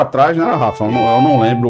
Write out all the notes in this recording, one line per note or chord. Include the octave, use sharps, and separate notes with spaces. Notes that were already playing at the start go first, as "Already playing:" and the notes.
A4
F#4 G5